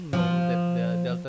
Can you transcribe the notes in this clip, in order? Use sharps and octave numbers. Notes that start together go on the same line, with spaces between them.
F3